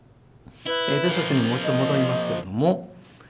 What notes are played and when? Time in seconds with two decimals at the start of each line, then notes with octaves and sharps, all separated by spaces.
0.67 E4 B4
1.09 F3 A#3
1.64 D#5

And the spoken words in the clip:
エペソ書にもう一度戻りますけれども